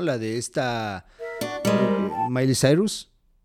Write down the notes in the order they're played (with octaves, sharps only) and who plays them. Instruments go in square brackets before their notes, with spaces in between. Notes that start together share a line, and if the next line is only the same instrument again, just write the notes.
[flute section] A#4 E5
[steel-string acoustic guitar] D4 [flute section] F#4
[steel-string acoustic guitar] G3 G#3 [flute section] A#4 C5 D#5
[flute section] G5 A5